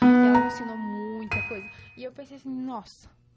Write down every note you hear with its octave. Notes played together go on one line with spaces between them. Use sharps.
B3
A#5
D#7